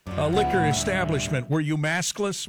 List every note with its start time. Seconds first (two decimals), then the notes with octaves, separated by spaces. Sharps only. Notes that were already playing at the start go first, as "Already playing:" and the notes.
0.07 F#2 D4 F4
0.33 C#2 C#3 F3 B3 D4 E4
0.52 D1 C#2 A2
0.71 D1 G2 E5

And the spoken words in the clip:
uh, liquor establishment. Were you maskless?